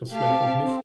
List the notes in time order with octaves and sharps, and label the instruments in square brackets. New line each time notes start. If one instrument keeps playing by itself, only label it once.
[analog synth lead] A3 [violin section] G4 F5 A5
[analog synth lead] C4
C4
C4